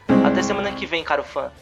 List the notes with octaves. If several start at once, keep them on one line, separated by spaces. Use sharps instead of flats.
C2 G#3 C4